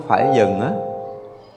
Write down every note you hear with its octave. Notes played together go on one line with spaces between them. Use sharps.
G#4 A#4 C5 F5 G5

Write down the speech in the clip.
phải dừng á?